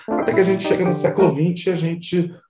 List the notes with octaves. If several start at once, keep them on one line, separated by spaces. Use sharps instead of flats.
A3 C4 D4 F4
D#4 E4 G5
A#2 E4
D#4 G4 D5
D3 G4
F#3 G#3 A3 F#4 A#4